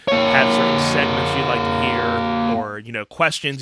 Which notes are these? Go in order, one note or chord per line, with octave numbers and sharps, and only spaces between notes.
A#3 C#5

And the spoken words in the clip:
have certain segments you'd like to hear, or you know, questions.